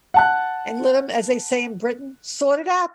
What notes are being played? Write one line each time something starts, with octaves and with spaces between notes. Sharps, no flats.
F#5 A5 F#6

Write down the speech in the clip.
and let them, as they say in Britain, sort it out.